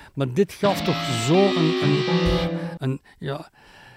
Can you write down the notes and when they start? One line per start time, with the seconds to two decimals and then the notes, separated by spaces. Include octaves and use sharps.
0.65 C2 G#2 E3 C#4 D4 F5
0.86 G#4 E5
1.34 C4 F#4 G4 D#5
1.82 C3 G3 G#3
2.07 E3 F3 D4 E4